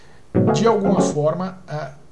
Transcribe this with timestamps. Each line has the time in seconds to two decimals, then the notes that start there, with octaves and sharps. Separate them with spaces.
0.35 G#2 B2 F#3
0.47 A3 B3 F#4 D#5 F5 G#5
0.69 A#4 F5
0.85 F3 G#3 C4 F5
0.97 F#3 A3 C#4 F#4 G4 C5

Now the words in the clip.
de alguma forma eh,